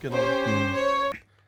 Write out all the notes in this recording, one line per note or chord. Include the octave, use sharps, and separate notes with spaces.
C#4 G4 C5
C5
C#5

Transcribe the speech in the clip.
Genau. Mhm.